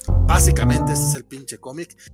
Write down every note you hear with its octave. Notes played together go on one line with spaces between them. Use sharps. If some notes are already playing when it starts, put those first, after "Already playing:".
F1
C#2
B2
D3